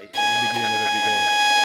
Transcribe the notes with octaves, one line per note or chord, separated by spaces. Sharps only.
G#5
G#5